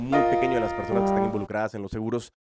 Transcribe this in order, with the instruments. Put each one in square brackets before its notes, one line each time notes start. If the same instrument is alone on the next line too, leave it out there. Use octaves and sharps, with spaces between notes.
[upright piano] F4 A#4 D#5
[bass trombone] G3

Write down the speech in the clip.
muy pequeño de las personas que están involucradas en los seguros.